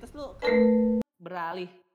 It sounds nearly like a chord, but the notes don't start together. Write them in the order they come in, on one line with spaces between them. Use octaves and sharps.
B4 A#4 A3